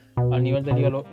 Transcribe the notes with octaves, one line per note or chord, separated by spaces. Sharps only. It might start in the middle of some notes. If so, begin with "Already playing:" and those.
B2
B2